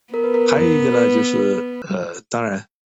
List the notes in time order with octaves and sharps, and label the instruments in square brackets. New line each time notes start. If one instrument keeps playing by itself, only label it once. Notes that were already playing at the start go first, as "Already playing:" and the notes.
[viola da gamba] B3 [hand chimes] A#4
[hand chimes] B4
A#4
B4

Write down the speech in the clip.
还有一个呢，就是呃，当然